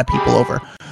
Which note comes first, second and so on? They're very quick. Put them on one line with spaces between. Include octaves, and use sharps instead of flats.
B5 G#4 G4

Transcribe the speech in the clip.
of people over.